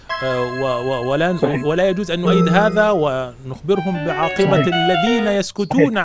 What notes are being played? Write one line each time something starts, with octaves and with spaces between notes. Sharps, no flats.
E5 C6 G#6
F3 G#4 A#4 D#6 E6
G5
D4
F#4
C#5
G3
E5
F#5
F5
A#4
B3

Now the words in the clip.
ولا. ولا يجوز أن نؤيد هذا ونخبرهم بعاقبة صحيح. الذين يسكتون صحيح.